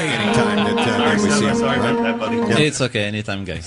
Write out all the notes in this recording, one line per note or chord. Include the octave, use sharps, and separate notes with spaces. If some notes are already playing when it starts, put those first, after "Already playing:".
G#3
A#3
G#3
G#3
A#3
B3
A#3
G#3
G#3
A#3
B3
A#3
A#3
A#3
G#3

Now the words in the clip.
Anytime that, uh, Sorry, that we see him. sorry right? about that, buddy. It's okay, anytime, guys.